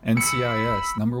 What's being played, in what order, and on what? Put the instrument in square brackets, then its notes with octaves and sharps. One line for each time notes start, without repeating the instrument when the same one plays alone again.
[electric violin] B5 E6 [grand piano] C#7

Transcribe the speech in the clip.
NCIS number